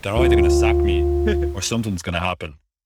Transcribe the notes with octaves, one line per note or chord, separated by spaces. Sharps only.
D2 F4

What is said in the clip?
they're either going to sack me or something's going to happen."